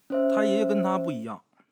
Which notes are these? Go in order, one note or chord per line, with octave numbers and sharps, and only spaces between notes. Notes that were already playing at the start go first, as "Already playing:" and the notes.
C#4 C5 E5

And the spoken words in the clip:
他爷爷跟他不一样，